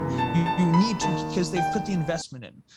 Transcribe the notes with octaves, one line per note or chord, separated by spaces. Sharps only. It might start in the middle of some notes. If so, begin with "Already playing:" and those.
Already playing: F#1 F#2 E3
A5
A5
B5
D#2 D#3 A5
G5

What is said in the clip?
Mm, You, you need to because they've put the investment in.